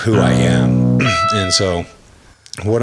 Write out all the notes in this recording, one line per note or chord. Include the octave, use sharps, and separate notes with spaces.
B1
E5